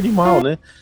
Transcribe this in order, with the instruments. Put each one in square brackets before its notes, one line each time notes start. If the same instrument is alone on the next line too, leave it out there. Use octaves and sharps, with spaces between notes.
[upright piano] F4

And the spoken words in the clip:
animal, né?